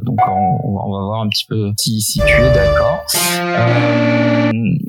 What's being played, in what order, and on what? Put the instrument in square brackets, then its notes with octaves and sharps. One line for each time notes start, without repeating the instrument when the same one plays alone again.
[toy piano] F#5
[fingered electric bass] G#1 D2 [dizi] D5
[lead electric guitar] F3
C#4 D4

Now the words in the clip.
Donc on, on va voir un petit peu si, si tu es d'accord. Euh,